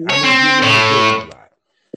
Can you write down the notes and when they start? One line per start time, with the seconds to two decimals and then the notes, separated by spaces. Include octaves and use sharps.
0.10 C#5
0.24 C4
0.63 A2